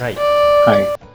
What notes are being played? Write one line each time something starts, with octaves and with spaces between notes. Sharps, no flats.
D5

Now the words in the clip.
ない。はい。